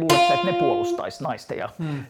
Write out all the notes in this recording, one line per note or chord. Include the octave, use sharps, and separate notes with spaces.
F4